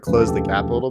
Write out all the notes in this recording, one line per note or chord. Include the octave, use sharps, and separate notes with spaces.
E1 D2 C#3 F3 B4
A4
G4